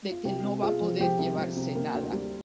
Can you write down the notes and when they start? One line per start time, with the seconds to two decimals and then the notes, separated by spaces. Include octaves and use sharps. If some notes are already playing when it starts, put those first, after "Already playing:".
0.11 F4
0.25 C2 G4
0.43 C3
0.62 C3 F4 G#4
0.81 F3
1.00 F3 G4
1.18 C2
1.38 F3
1.56 C3
1.75 A#3
1.94 D2
2.13 G3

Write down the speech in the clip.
de que no va a poder llevarse nada.